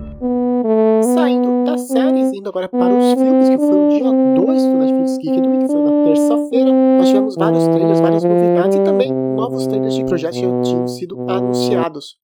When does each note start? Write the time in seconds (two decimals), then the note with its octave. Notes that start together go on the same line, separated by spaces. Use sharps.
0.22 B3
0.64 A3
1.06 B3
1.90 C4
2.74 B3
3.16 C4
3.58 D4
4.00 C4
4.42 C4
5.27 C4
5.69 D4
6.53 C4
7.37 E3
7.79 E3
8.21 F3
8.63 G3
9.05 C3
9.48 C3
10.32 B2
11.16 B2